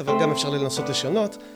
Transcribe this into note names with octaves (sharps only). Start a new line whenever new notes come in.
A3 C4
B3 D4